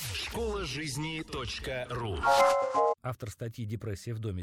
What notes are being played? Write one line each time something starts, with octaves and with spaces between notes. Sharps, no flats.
C#5 F5 G#5 A#5 C#6 F6
C#5 F#5 G5 C6 E6 C7
C5
A#4 D#5 F5 G#5 C6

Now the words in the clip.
Школа жизни .ру Автор статьи «Депрессия в доме.